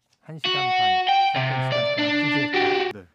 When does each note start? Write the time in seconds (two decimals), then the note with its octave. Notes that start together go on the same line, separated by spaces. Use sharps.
0.46 F#4
1.08 G5
1.36 C3
1.72 D5
1.98 D4
2.54 F#4 G4